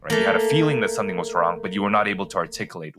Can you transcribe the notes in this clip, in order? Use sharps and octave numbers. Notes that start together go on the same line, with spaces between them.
A3 A#3